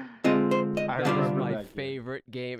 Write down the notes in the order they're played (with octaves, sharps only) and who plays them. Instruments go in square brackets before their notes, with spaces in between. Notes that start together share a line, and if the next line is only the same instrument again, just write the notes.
[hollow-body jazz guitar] D3 G#3 C4 F4 D#5
C5
D#5
D3 G3 D4 F4 F5